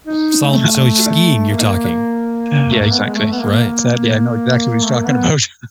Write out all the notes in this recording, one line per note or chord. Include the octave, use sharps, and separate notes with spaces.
D#4
A3
A#3
A3
A#3
B3
G#3
A3
B3
A#3
A3
A#3
B3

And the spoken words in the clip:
So, so skiing, you're talking, Yeah, exactly. right? Sadly, I know exactly what he's talking about.